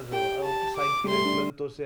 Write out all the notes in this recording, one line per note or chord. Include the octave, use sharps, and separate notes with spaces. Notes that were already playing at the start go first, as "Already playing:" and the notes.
G4 G5
A5
D6
G3
A3 C6
D4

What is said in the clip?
eins og að ertu sængirið, blöndósi